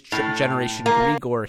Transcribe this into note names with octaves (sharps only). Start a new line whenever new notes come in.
A2
A#3